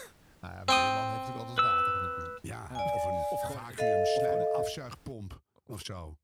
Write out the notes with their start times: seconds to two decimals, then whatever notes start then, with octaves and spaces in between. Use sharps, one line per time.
0.68 C4 G5 D#6
1.58 B4 E6
2.75 D5 G#5
3.78 A4 D#5 F5